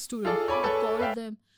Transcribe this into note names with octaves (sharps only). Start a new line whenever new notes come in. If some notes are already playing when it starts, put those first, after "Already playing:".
F4 G#4 A4 D5
C#5 G#5 B5 D6
A4 B4 C#5
B4 E5 F5 G5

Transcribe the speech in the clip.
student i called them.